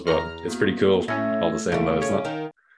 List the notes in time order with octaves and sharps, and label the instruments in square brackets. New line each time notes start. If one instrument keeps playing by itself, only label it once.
[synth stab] E2 A#5 F6
[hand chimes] A#3 B3 F#4
[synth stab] A2 C#4 [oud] A3 [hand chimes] E6 G#6 A#6
[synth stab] D#2 [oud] C#3 A3 [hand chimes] F5 D7
[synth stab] C#4
[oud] D#3 D#4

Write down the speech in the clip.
But it's pretty cool all the same, though, isn't it?